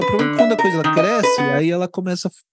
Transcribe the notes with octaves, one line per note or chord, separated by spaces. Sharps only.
B4
D3
E5
A#4
D#3
D#5
B4
B3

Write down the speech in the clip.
O problema é que quando a coisa cresce, aí ela começa a